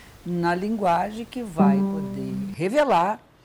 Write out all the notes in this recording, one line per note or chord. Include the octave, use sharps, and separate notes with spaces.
G3